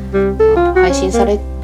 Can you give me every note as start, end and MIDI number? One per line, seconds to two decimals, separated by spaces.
0.14 0.31 55
0.40 0.53 69
0.56 0.70 65
0.76 0.86 66
0.89 1.07 61
1.13 1.25 58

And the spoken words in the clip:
まあ、配信され